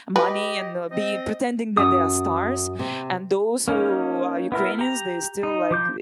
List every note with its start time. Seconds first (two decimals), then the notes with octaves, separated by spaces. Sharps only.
0.16 G4 B4 D#5
0.91 C4 D#5
1.77 F#2 D#6
2.79 C3
3.68 A#3 C#4 D#4
4.52 B3 E4 A#4
4.79 G4 A#5
5.43 D#4
5.71 F3 D6 G6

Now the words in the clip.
money and uh, being pretending that they are stars, and those who are Ukrainians they still like